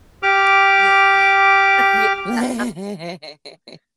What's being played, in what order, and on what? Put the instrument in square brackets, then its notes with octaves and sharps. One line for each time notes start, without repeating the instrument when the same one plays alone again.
[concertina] G4 D6 F6